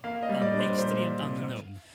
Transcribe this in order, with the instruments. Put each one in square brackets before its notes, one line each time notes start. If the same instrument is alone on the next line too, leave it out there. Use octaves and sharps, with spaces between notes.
[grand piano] A#3 F5
D#5
G3
D5
D4
C5
A#2 C5